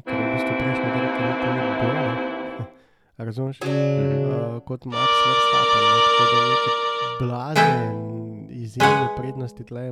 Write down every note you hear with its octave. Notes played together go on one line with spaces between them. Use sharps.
D#2 E3 C4 E4
C#3 F#3 D4
A#4 D5
E3 B3 E4 A4 B4 G5
G#3 B4 C#5 F#5 G#5